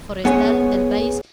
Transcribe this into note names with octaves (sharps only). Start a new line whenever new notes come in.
B3 G#4 C#5